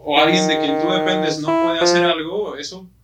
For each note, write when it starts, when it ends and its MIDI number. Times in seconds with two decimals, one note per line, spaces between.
0.16 0.63 51
0.68 1.33 51
1.48 1.72 64
1.81 2.11 53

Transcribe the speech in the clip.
o alguien de quien tú dependes no puede hacer algo, eso